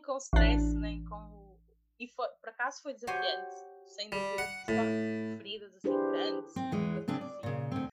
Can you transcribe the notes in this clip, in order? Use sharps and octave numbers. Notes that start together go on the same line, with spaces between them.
A1 D4
F#4 G4 C5 C#5 G#5
G3
F#5
A2
D4 E4 G4 G#4 B4 C5
C4
E2 E3 G#3
C#3 C4 D4 G#4
D5
A#2 C#3
D2 C4